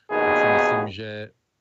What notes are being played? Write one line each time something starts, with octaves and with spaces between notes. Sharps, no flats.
A#1 D#2 B2 B3 D#4 G#4